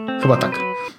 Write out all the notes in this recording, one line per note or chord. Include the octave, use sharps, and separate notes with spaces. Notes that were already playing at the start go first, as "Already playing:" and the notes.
Already playing: A3
C4
C5
F#3
F#3 B4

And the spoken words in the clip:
chyba tak,